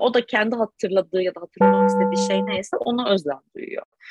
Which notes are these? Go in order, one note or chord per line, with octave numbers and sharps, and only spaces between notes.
G3 B4 A5 F6